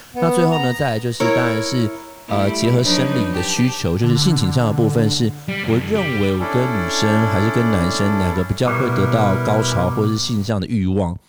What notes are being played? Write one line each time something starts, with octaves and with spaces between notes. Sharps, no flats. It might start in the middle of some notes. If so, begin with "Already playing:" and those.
B3
A#5
E4 A#4 C#5
G3 A3 E4
F3 F#3 D4 D#4 B4 C#5
G4 A5
D3
G3
F#2 C#3
G3
C#4 D4 E4 A4 D5
B2 G3 E4 A#4 B4